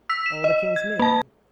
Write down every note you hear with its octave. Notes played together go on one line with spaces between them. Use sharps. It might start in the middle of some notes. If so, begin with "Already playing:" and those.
E6 B6
E7
D#5
G#6
A#3 A5